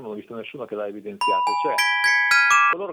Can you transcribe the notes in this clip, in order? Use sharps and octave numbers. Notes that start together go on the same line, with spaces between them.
B5
G#5
G#6 B6 D7 G7
G#6 B6 C#7
F6 G#6 B6 D#7
D6 E7